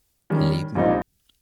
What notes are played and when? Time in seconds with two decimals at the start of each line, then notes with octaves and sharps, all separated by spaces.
0.30 D#3 G3 C#4
0.75 A#1 A#2 G3 C4 D#4